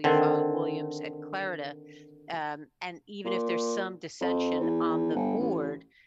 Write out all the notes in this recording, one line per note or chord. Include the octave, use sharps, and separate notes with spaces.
D3 D#3 C4
A#2
F2
E2
G1
A1